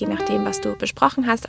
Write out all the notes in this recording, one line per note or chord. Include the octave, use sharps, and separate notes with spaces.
D#4
E4
G4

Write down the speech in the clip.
je nachdem, was du besprochen hast.